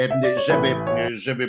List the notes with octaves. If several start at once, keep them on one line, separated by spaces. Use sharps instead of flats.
E5
D5
C#5
A1 A2 E3 B4
C#5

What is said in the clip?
żeby, żeby